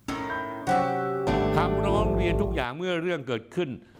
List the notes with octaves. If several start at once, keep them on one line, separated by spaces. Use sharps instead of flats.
A2 D#3 C#4 E6
E5 B5 G6
C3 F#3 C#4 F#4 G4 C5 E5
G#1 G2 D#3 A3 D4
A#1